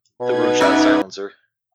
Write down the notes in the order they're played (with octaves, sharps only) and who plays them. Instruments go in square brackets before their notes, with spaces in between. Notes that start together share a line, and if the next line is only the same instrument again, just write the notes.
[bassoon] B2 [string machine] D#4 B4 G#6
[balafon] C#4 [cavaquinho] D5 E5 F#5